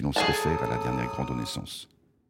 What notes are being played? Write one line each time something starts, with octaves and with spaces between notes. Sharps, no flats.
F#3 G#4 A4 G#5 A5 D#6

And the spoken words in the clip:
l'on se réfère à la dernière grande renaissance.